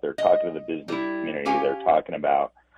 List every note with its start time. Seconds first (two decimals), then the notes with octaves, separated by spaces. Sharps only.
0.18 D#5
0.88 G3 E4
1.45 C#4 G4 F5 G#5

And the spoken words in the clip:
They're talking to the business community. They're talking about